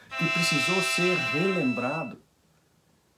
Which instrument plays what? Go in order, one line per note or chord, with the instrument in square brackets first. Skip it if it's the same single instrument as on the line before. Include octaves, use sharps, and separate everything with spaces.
[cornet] C4 [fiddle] E5